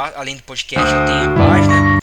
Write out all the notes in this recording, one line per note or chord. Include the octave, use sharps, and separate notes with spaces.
D2 C5 D#6
F#4
D2 G2 E4 D5
C#6 A#6